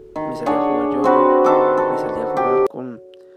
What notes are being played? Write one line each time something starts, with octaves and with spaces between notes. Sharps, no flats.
D#3
D4 G#4 C#5 F#5
C4 F#4 B4
D#3 A4 D6
A4
G4